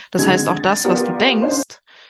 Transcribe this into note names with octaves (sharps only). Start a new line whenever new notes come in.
D3 D#3 G#3 C4 G#6
A6
B3 F4 G4 A#4 D5
C#4 D4 C5